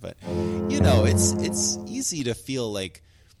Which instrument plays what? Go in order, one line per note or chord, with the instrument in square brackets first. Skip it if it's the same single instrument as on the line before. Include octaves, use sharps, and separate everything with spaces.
[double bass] F2 G#2
[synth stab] F#2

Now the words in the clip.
But, you know, it's, it's easy to feel like